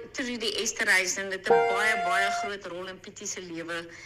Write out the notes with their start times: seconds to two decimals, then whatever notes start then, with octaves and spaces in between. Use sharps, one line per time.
1.50 A#4 F5 G5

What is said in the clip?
Trudy Esterhuizen het 'n baie baie groot rol in Pietie se lewe